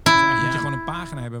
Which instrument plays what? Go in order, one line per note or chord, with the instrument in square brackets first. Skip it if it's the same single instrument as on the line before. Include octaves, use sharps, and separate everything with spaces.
[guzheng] E4